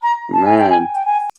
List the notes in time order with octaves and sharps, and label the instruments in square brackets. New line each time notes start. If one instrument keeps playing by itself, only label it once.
[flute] A#5
A5
G#5
G5
G#5
G5
G#5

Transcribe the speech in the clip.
Man,